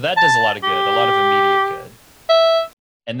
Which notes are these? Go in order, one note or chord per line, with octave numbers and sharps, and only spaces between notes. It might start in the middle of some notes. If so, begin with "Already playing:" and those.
A5
G4
E5